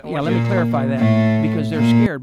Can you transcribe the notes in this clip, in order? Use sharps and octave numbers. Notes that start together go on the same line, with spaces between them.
A#2 A#3
A2 A3
A#2 A#3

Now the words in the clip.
To, yeah, let me to clarify that because they're scared.